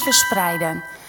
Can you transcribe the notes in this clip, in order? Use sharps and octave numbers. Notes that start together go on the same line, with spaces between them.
B5 G6 B6